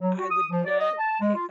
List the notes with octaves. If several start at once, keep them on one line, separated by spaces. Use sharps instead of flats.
F#3
F#4
D#6
F3
D5
D#5
A5
G#3
F4